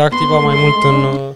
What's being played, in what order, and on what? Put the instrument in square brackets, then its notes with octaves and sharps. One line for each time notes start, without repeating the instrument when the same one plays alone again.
[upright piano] B3 [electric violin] C6
[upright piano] B3
A#3
A3
[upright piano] G#3 [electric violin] C6
[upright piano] A3
G#3
D4
C#4